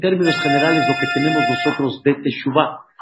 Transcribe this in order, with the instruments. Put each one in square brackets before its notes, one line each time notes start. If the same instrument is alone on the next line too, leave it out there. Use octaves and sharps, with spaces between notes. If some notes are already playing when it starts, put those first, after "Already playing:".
[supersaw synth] F5 A6 D#7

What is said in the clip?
términos generales, lo que tenemos nosotros de Teshuvah.